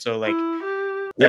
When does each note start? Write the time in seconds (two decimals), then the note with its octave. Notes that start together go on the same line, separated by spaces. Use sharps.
0.24 E4
0.63 G4